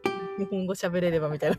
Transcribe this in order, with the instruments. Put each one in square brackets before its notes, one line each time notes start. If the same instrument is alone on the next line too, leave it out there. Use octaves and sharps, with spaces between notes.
[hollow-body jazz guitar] G4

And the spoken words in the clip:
日本語喋れればみたいな。